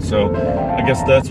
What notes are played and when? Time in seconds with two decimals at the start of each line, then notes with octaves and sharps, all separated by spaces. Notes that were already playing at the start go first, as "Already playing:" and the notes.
0.13 A#4
0.23 A4 C5
0.34 C5 E5
0.46 D5 F5
0.57 E5 G5
0.69 F5 A5
0.84 G5 A#5
0.99 F5 A5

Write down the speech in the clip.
so I guess that's